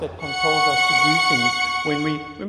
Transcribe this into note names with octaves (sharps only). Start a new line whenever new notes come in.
F#5 C#6 C#7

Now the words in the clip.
that controls us to do things when we, when